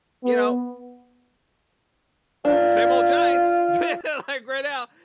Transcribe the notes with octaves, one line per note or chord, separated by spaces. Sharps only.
B3
D4 F4